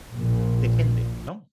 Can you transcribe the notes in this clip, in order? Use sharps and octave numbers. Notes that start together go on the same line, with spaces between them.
A#1 A#2